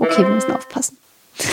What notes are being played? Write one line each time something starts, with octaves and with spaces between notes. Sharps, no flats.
E3
E4
C4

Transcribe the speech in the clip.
okay, wir müssen aufpassen.